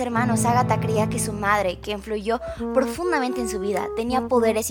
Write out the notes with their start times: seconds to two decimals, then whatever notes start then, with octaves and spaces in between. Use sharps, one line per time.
0.11 A1 B2 E3 A3
2.40 E5
2.59 A#3
3.04 A#4
3.27 F#4
3.72 G#4
4.09 A#3
4.34 A#3